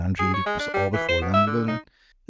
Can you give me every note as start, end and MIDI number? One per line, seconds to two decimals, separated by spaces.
0.19 0.29 68
0.34 0.44 73
0.46 0.57 56
0.59 0.70 62
0.74 0.86 55
0.94 1.06 52
1.08 1.18 72
1.21 1.32 47
1.34 1.43 76
1.47 1.66 50
1.68 1.78 63